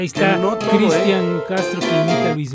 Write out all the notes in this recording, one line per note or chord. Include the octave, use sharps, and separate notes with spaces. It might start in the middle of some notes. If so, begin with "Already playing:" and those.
D#2 A3 A4
G3 G#3
A4 A#4 C5 E5
F3 F4 G5
A3 E4 F4 G4 A#4 B4
B2 A#3 G#4 A#4 F5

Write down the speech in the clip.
ahí está no todo, ¿eh? Cristian Castro que imita a Luis